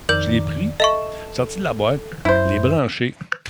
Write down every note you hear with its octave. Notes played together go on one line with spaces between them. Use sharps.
F2 D#3 A#4 D5 G6
A4 D#5 E5 C#6
F#2 E4 C5